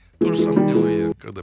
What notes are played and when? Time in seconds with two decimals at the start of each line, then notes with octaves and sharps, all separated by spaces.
0.21 E3 G#3
0.38 E3 G#3
0.56 D#3 G3
0.74 E3 G#3